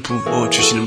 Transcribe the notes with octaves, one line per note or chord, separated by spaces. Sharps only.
C#5
E3 A#3 G#4
F#4 A4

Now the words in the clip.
부어 주시는